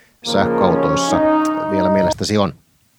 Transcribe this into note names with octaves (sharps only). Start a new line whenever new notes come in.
D#2 C#3 F3 A#3
C#4
D#4
D#4